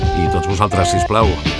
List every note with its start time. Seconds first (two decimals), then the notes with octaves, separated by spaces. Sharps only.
0.01 G4
0.71 F4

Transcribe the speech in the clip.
I tots vosaltres, si plau,